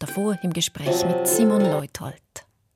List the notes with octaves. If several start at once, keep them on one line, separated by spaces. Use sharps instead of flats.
G5
C3 F3 F#3
F4 A4
G3 A#5